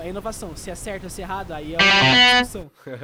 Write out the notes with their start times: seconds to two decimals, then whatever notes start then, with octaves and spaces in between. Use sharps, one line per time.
1.80 G3
1.91 G3
2.02 C3
2.12 B3